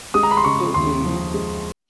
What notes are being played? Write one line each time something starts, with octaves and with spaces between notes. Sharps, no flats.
G#3 D#6
A#5
B5
C6
C#3 C#6
D#2 C6
F3
G#3